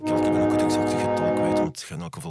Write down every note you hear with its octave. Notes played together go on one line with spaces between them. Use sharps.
G#2 B2 D#4